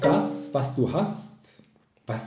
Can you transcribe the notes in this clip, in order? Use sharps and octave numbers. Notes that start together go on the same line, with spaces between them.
D4 A#4 C#5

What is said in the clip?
das, was du hast, was